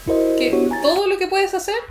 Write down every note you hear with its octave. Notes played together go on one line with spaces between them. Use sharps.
E4 F#4 A#4 C5 D#5
B3 D4 E4 F#4 G4 C#5
G#5 A#5 A6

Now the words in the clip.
que todo lo que puedes hacer